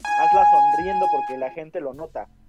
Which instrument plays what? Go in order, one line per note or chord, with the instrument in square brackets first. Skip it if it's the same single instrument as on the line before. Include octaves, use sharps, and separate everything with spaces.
[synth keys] G#5